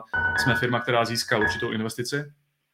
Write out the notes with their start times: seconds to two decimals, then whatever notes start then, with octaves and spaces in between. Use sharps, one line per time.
0.14 F#6
0.25 F#6
0.36 G#6
0.46 F#6
1.41 G#6